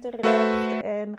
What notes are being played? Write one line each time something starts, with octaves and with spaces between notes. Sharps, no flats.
A3 F#4 A4 B4 C5 E5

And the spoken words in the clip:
terecht. En